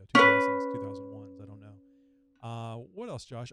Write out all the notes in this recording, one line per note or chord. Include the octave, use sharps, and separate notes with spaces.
C#4 B4